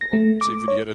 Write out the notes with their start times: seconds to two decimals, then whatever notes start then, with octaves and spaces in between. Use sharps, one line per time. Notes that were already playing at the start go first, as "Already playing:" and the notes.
0.01 A#6
0.13 A3
0.41 D6
0.68 C#5